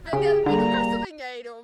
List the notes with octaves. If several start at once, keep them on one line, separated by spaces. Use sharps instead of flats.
C#3 G4 G#4
D3 G3 A#3 A#5